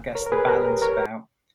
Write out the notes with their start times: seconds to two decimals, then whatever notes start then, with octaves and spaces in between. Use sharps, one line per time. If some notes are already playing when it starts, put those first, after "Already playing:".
0.15 A#4 C#5
0.26 A#4
0.32 G#4 B4
0.48 G4 A#4
0.82 A#4 C#5